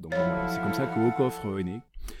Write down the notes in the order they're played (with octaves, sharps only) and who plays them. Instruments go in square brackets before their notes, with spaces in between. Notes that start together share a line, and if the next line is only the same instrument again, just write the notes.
[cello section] F3 F#3 E4 [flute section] A4 F#5 [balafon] C#5 [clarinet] F5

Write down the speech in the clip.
Donc bon voilà, c'est comme ça que Coffre euh, est né.